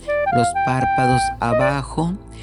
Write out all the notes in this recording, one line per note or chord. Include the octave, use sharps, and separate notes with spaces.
D5
G5
F5
G5
G5
D#5
D5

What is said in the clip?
los párpados abajo,